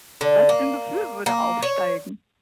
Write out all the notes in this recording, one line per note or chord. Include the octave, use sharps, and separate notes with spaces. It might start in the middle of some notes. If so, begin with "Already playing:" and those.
D3
A#3
A#3
C#5